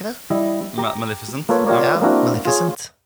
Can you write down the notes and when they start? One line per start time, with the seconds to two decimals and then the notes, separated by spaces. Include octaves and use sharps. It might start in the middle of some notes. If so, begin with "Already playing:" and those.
0.30 G3 E4 D#5
0.78 G4 A#5
1.49 A#3 F4 A4 B4 C#5
1.67 F4 G4 A#4 C#5 D5
2.02 A#3 C4 D4 E4 F#4 A#4
2.45 F4 G#4 C#5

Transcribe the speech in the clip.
ikke det? Ma- Maleficent? Ja. Ja, Maleficent.